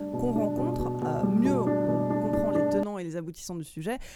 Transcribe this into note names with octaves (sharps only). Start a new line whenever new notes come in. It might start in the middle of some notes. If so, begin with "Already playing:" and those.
Already playing: G3 D4
B2
D4
B2
B2
B2
G3
B2
D4
B2
D4
D4
D4